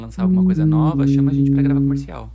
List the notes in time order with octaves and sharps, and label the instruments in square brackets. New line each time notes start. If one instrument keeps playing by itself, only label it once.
[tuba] F#3
D#3
C#3
C#3